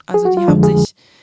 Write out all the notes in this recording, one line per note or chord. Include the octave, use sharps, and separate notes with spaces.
G#4
F#4
F4
F2 D3 F3 G#3 D4
G#4